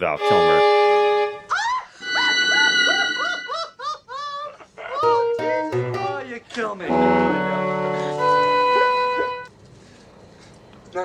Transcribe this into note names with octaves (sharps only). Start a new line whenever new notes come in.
G#4 D5
F#6 B6
A#4
D#4
B2
G4
E2 F#3
D3
B4